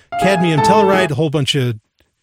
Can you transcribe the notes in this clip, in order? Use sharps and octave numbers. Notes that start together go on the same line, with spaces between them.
F5
E3 G#4 G#5
G#2 A4 A5
E3 G#4 G#5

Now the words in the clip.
cadmium telluride, a whole bunch of